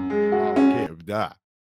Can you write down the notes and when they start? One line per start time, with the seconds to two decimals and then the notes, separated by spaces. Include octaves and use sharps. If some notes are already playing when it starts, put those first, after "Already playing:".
Already playing: F#2
0.10 G#3
0.32 F#4
0.56 C#4